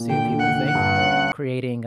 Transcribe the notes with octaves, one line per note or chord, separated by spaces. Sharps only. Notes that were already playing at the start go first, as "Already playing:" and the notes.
Already playing: A#2
D3 G5
D3
F#5
D3
F#5
G2
C#4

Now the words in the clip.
see what people think, creating